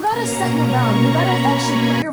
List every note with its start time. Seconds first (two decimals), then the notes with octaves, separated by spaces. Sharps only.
0.11 B2 A#3 C#4 A#5
0.62 C#6
1.12 B5
1.63 G#5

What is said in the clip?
gotta set your ground. You gotta actually put your